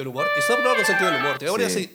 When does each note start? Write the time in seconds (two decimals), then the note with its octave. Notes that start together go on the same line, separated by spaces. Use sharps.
0.19 D5
0.68 D5
0.74 C5
0.83 A5
0.93 G5
1.03 E5
1.11 A4
1.21 G4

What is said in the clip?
del humor, y es una película con sentido del humor. Tiene Sí.